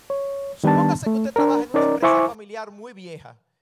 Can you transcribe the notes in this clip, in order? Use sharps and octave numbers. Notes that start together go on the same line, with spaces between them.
C#5
D#3 G3 B3 D4 A5
A3
D4 A#4
C#4 D#4 A#4 D5
E4 C5 E5 G#5 C#6 D6